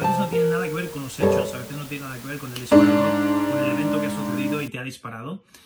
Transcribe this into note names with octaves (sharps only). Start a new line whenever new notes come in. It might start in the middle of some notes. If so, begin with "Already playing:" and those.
C3 C5 A5
A#4
F#2 B2 G3 A4 C#5
G#2 D4